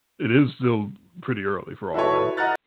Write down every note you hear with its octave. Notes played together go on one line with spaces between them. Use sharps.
E4 F#4 A4 B4 C#5
D#5 F#5 A#5 F6 F#6 A6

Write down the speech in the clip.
it is still pretty early for all that.